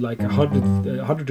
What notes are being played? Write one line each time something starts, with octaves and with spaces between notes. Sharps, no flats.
G#2
G2
D3
G2
G2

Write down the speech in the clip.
like a hundred uh, hundred